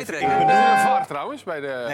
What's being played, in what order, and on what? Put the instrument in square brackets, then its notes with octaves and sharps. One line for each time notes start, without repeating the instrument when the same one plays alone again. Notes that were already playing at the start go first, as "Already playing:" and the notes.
[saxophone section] F2 C#3 [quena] G5
[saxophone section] G#3 C#4 C5